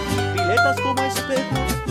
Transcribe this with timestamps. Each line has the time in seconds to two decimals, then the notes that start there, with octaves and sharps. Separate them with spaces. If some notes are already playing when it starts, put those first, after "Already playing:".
0.18 F#5
0.38 F5
0.57 F5
0.77 B4
0.97 G4
1.16 D4
1.36 D#4
1.55 F#4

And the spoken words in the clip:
piletas como espejos